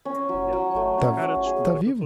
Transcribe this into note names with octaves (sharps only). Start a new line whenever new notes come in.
C#4
F#3
F#3
A3
C#4
F#3
G#4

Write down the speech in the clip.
Yep. Tá- cara, desculpa. tá é que eu vivo?